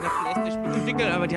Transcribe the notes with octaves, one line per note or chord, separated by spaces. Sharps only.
B5
A5
F#5
A3 E5
D3
E2